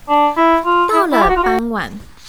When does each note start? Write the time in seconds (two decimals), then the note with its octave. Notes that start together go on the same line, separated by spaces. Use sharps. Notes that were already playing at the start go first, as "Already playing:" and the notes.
0.09 D4
0.37 E4
0.65 F4
0.93 E4
1.12 E4
1.22 G4
1.29 F#4
1.36 F4
1.43 F#4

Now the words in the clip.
到了傍晚，